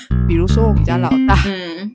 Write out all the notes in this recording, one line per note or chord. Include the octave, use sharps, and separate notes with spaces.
B1
F#1
C#2
G#1
B2
C4
C2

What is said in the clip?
比如说我们家老大， 嗯。